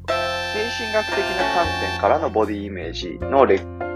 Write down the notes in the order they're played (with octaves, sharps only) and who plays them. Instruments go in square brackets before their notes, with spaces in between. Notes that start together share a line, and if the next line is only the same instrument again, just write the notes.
[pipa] F3 E5 [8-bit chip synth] G5 A5
[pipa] C3 F4
A3 C#4 F#4